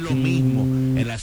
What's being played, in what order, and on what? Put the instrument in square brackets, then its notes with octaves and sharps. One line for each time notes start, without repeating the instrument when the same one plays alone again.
[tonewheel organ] C3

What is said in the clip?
lo mismo en las